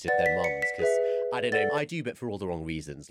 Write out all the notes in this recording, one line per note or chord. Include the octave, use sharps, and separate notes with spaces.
B4 D5 F#5 A6
B6
C#7
B6
G#4 B4 E5
A4 D5 F#5 A6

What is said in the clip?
to their mums? Because I don't know. I do, but for all the wrong reasons.